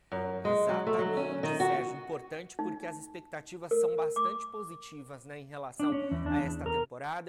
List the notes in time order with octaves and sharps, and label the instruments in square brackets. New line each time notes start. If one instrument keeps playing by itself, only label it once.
[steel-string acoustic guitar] F#2
G#3
F#3
A3
F#3
C#4
D#3
F#4
[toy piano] D#4
A#4
D6
[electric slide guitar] D4
C#4
E2
D4
E2
A#4